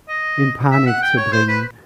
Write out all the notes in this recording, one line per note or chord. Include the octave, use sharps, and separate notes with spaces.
D#5
E5
F#5
G5
C#5
C5
B4